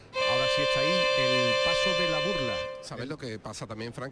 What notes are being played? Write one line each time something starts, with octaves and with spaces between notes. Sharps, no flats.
C5 D5